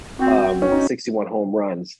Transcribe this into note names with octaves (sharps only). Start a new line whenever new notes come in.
C4 F#4
C#4
D#4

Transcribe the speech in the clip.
um, 61 home runs.